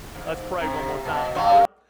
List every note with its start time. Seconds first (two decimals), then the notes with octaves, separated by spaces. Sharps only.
0.15 G#2
0.60 C3
1.05 B2
1.35 G2 G3